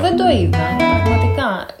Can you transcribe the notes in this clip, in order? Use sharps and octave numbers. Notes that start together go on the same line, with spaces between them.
B3
F#2
E3 B3
B3
E4
F#2
A4
F#2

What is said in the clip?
δεν το είδα, πραγματικά.